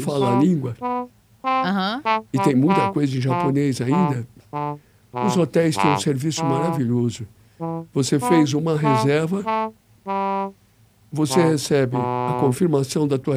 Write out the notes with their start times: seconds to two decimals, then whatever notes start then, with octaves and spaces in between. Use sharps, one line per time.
0.21 G3
0.82 B3
1.45 C4
2.06 A3
2.37 G3
2.68 G3
3.29 F3
3.91 D3
4.53 D3
5.15 B2
5.77 G2
6.38 E3
7.60 E3
8.22 B3
8.84 A3
9.46 A3
10.07 G3
11.31 C3
11.93 B2